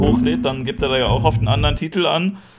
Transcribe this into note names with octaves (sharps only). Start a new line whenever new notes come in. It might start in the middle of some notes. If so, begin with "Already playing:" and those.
A3 B3
B3
A#1 G#2
D#1 D2